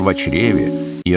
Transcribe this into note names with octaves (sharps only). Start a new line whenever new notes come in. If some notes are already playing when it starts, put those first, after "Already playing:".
Already playing: C#4
E3 A#3 D4 F#4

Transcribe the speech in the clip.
в чреве и